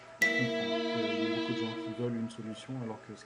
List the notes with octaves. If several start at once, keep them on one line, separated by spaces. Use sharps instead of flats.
A#3 E4 B6